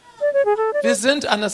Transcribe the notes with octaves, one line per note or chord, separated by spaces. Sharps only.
D5
C#5
G#4
A4
D5
C#5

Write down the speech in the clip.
Wir sind anders.